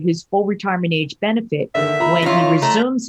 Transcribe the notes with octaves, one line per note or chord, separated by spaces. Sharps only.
D3 D#3 E5
F3 A#5 B5
D#3 F3 C#4 F4
A3 A#5